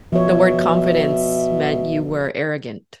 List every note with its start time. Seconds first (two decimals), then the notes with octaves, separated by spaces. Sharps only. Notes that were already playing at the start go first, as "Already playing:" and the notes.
0.12 B2 F3 C#5 E5